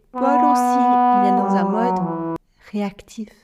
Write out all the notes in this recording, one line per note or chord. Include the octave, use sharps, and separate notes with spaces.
B3
G3
F#3
E3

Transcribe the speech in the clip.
Paul aussi, il est dans un mode réactif.